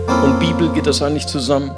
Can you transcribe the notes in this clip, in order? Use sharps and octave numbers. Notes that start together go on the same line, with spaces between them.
A#3 C4 C#4 E4 F4 A4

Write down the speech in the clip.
und Bibel geht das eigentlich zusammen.